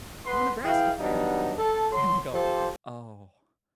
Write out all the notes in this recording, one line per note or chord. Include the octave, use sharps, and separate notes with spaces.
B3 B4 C6
E3 E4 G#4 F5 G5
D#3 F#3 G3 B3 D4 D#4
A4
F#3 C6
F3 G4 A4 C5